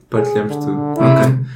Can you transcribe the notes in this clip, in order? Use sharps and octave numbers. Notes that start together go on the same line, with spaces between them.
G#4
D3
E4